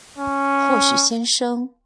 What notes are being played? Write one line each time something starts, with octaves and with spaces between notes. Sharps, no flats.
C#4